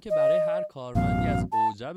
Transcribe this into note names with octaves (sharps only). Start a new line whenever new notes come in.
D#5
A1 F#2 B2 F5
A5